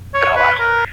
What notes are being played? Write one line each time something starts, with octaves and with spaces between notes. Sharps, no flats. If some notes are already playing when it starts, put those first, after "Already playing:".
C#5
B4
A#4